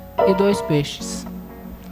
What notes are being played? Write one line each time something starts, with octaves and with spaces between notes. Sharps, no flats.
A#4 D5 E5 B5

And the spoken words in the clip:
e dois peixes.